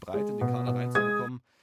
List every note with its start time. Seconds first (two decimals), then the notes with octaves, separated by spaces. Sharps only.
0.14 G#3
0.41 B2
0.67 B2
0.95 G#3 D#6 G#6